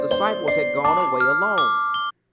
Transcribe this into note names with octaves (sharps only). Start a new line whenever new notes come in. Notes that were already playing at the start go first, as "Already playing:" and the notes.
Already playing: C5 D5
C5 G7
D5 C7
A5 D6
F6
D6
G7